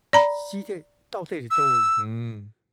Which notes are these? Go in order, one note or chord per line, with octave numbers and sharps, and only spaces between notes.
D5 A#5 B5
E6